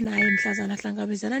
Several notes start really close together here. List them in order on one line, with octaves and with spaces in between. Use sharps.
C#7 A6 G#6 B6